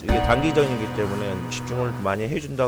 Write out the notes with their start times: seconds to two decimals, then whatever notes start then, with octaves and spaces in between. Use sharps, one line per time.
0.09 G#2 B2 D5 F#5